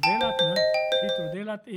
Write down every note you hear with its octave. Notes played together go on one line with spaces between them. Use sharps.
G5 A5
C5
C5
D#5
G5
C5
C5